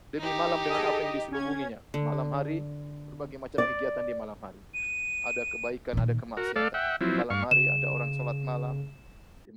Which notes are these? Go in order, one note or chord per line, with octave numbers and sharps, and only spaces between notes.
D#4 G4
G#4 A4 D#5
D#5
C#4 G#6
D3
D5
D#7
A#2 D#3
F#4 A#4
A3 A4 D5 F5
E5 F#5 G5
F3 F#3 C4 E4
G2 F5 C#6
C#3 E7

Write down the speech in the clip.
Demi malam dengan apa yang diselubunginya. Malam hari, berbagai macam kegiatan di malam hari. Ada kebaikan, ada kemaksiatan. Di malam hari ada orang sholat malam. Di